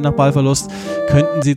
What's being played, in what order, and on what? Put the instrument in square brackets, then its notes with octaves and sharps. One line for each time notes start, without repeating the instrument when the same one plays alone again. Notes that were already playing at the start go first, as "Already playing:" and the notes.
Already playing: [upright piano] A#3
G3
D3
G3
[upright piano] E3 [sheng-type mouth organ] D5
[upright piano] D4